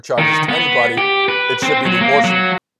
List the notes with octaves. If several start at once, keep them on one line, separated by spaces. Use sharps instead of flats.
D#3
B3
G4
B4
C4
F#3
A#3
F#3